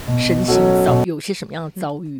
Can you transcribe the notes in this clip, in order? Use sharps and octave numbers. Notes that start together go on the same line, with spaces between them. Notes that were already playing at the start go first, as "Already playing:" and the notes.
B2
F#3 C#4 F#4 A4
B2